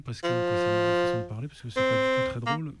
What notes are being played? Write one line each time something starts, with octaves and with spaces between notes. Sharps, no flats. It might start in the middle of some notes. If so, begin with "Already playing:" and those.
F3
C4
A#3